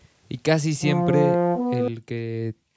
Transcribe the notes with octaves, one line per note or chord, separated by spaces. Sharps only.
F3
B3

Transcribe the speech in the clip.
Y casi siempre el que